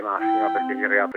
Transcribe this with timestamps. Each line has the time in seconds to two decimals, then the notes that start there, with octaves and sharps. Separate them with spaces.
0.18 E4 G5
0.59 C4